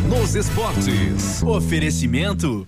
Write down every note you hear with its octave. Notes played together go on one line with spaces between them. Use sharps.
G#1
G2
E2